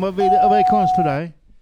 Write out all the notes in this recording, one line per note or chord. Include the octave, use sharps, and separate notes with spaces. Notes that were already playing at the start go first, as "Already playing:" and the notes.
F#5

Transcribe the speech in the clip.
vad, vill, vad är konst för dig?